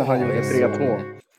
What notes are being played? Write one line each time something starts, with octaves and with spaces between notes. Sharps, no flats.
G#2 C#3 F#4 C5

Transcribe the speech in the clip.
han Ja, gjorde jag såg 3-2. det.